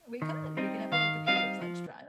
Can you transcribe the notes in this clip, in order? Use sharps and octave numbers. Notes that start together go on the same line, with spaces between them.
D#3
G3 C4 D#4
D#3 F5
G3 C4 D#4 F5
F3